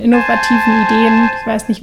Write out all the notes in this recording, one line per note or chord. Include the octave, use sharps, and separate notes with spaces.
C5 G#5 A5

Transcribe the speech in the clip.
innovativen Ideen. Ich weiß nicht,